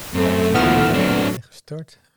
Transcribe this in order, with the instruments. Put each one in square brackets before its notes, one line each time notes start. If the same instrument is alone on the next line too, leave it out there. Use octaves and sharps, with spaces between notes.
[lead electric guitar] F#2 [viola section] A3 [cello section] C4
[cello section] D2 A#2 F3 [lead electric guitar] D#3 E4 [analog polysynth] B3 F6 E7
[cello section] F#3 [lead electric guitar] C4 D4